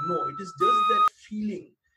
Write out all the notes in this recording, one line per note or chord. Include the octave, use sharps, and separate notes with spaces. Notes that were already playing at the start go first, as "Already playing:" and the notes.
Already playing: E6
D#6